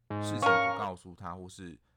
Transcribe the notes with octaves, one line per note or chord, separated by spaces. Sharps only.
G#2
C#4 A#4 F5 C#6